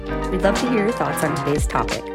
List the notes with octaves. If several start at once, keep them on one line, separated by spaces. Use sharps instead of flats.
B3 D#4
E2 A#2 F#3 A#3
E3
C5
D2 B2 E3
C#2 C#3 F4 D#6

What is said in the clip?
We'd love to hear your thoughts on today's topic.